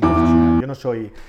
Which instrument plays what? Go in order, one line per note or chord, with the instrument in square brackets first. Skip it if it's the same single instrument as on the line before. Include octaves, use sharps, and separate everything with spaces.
[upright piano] E2 D6